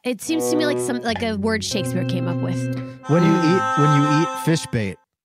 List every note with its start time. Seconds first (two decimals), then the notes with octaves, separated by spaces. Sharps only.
0.23 B2
1.09 F#2
1.71 B2 C4 C5
3.04 C4 A5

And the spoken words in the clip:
It seems to me like some like a word Shakespeare came up with. When you Mm. eat when you eat fish bait,